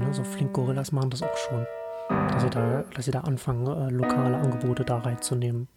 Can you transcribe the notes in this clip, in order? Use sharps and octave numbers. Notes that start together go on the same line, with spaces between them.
G3
A#4 D5 E5 A#5
G#1 D#2 C3 G3 B3 D#6
A#3 G#4 A4 C5
B3 D#4 D#5